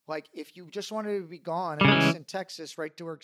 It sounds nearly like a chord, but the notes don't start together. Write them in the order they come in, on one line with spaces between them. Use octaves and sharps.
G3 C#3 G#3 C#4 E3